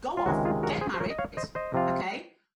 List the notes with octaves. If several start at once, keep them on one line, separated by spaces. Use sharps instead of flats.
F4
C#2 C3 D#3 G#3 F#4
F4 G#4
F#4 A#4
G#4 C5
C5
A#4 C#5
D#5
C#5 F5
C5 D#5
C5 D#5
C3 F3 C4 F4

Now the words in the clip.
go off, get married, okay,